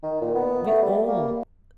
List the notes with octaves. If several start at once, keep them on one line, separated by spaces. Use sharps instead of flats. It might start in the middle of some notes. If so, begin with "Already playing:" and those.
D#3
A#2
B3
A3
G3
A#3